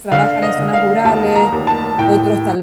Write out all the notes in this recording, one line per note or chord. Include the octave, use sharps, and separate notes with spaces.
D3 F5
D#5
D3
F5
D#2 A5
A#5
D#2
A5
A2 G5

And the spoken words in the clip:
trabajan en zonas rurales, otros tal